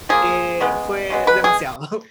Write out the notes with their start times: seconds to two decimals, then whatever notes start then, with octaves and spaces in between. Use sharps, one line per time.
0.09 F3 A#3 G#4
0.60 C#3 G#3 B3
1.10 C#3 G#3 B3
1.27 B4
1.44 G#4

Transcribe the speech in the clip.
eh, fue demasiado.